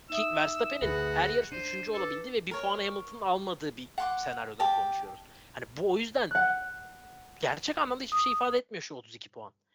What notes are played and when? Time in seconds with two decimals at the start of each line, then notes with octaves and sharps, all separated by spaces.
0.10 D#4 E5 D#6 E6
0.82 D2 F#4 G#4 B4
1.52 D4 C5 D#7
1.94 A4 B4 D6
2.51 A#4 C#5
3.98 F#5 C6 D6
4.60 G4 A5
6.31 F#5 F#6
8.12 D#6